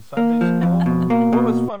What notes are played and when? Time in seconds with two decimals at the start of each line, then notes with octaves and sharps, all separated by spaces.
0.17 A#3
0.41 F3
0.63 F2
0.86 B2
1.10 A#3
1.33 B2